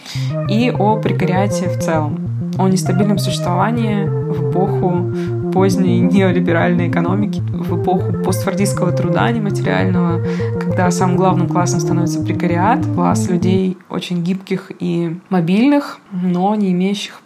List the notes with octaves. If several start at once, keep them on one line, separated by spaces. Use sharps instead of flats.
C3
D#3 D#5
C3 D5
D#3
C3 C5
D#3
C3 A#4
D#3 A#4
A#2 C5
F3
A#2
F3
A#2
F3
A#2
F3
C3
D#3
C3 F5
D#3 D#5
C3 D#5
D#3
C3 D5
D#3
C3 A#4
D#3
C3 A4
D#3
C3
D#3
C3 G4
D#3 F4
A#2
F3
A#2
F3
A#2 D4
F3 C4
A#2 A#3
F3 C4
A#2
F3 C4
A#2
F3 A#3
A#2 C4
F3
A#2 D4
F3
A2
F3
A2 G4
F3
A2 A4
F3 A4
A2 C5
F3
C3
D#3
C3 C5
D#3
C3 A#4
D#3
C3 F4
D#3 A4
A2 A#4
F3 A#4
A2
F3
A2 A#4
F3
A2 C5
F3 A4
C3 G4
D#3 F4
C3 D#4
D#3 D#4
C3 F4
D#3
C3 D#4
D#3
A2
F3
A2
F3
A2 D4
F3 C4
A2 A3
F3
A2 A3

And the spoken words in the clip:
и о прекариате в целом, о нестабильном существовании в эпоху поздней неолиберальной экономики, в эпоху постфордистского труда нематериального, когда самым главным классом становится прекариат, класс людей очень гибких и мобильных, но не имеющих